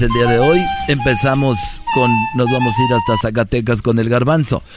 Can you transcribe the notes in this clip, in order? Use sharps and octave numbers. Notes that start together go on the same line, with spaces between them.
C6
F#5
G5
G#5
A#5
A5
G#5
A5
A#5
A#5
B5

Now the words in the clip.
El día de hoy empezamos con, nos vamos a ir hasta Zacatecas con el garbanzo,